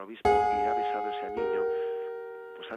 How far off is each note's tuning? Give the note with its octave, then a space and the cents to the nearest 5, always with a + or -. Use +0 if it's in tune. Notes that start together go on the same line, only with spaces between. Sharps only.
G#4 +0 F#5 -40
G4 -35 A#4 +0